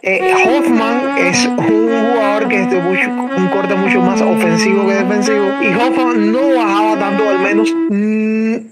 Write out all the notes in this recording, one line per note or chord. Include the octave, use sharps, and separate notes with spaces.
F#4
E4
C#4
B3
E4
C#4
B3
C#4
B3
C#4
B3
A3
B3
C#4
E4
E4
C#4
E4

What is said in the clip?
eh, Hoffman es un jugador que es de mucho, un corte mucho más ofensivo que defensivo y Hoffman no bajaba tanto, al menos mm,